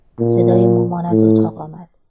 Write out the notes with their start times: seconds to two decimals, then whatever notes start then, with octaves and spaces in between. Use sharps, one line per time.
0.20 A#2
1.10 A2